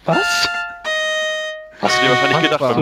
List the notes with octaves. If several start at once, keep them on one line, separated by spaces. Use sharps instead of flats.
F5 A5
D#5
F#4 D#5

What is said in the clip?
Was? Hast du dir wahrscheinlich gedacht Unfassbar.